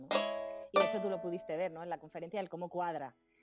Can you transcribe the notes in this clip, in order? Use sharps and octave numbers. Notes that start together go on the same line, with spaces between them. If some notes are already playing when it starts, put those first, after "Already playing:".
G#3 E4 C#5
A3 D5